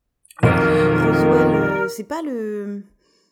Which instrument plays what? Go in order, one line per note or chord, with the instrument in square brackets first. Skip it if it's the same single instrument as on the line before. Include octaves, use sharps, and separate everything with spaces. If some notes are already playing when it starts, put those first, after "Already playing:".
[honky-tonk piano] B1 [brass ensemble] F2 D#3 [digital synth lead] A#4